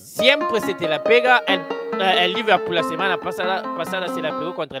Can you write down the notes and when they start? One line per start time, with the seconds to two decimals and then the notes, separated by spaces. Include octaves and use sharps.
0.19 D#5
0.41 F4
0.62 C#4
0.84 D#5
1.06 D#5
1.27 A#4
1.48 C#4
1.70 A#4
1.92 A3
2.13 A4
2.35 A3
2.57 A4
2.78 C4
2.99 A4
3.22 A4
3.43 A3
3.64 C4
3.87 F#3
4.08 C4
4.30 C4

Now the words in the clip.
siempre se te la pega. El, eh, el Liverpool la semana pasada, pasada se la pegó contra